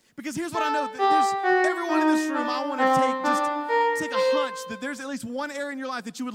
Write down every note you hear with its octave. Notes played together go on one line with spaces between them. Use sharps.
A4
G4
F#4
D#4
D4
C4
D4
A#4
C5